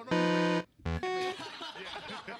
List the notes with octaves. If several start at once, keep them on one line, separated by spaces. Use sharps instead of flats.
F3 D#4 B4
E2
F#4